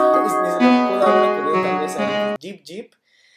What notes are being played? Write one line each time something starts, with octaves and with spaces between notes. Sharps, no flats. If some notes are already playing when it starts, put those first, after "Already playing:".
Already playing: C#4 D#4 F#4
G#4
B3
G#3 F#4 G#4
F#3
G#3